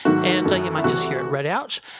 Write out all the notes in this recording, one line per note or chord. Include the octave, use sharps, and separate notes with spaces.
G#2 D#3 F#3 A3 F#4
F#2 D#3 A3
E4
C2 C3 E3 A3 F#4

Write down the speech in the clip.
And uh, you might just hear it read out.